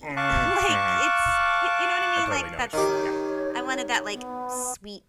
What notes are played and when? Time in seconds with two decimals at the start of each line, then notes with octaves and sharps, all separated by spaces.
0.17 F5 A5 C#6 D6 F#6
2.73 D#3 G4 C#5
4.13 B3